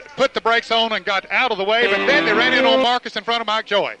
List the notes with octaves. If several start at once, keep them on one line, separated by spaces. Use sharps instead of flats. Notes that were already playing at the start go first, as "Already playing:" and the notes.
G3
G2
E3
B2
C4